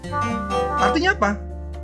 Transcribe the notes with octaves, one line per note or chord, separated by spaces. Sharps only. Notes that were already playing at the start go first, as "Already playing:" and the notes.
D4
A#3
D4
B3 G4
D4
B3